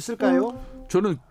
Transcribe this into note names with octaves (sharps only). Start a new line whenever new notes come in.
C4